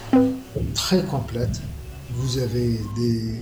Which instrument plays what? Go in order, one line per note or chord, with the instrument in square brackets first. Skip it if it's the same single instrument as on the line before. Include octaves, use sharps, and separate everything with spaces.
[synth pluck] C4 B4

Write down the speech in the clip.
très complète. Vous avez